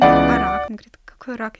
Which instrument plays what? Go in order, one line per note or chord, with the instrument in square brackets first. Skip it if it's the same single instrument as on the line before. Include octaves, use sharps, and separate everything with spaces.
[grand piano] C#2 C#3 E3 B3 D5 F#5